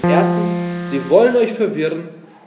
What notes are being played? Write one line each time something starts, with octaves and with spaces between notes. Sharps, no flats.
F3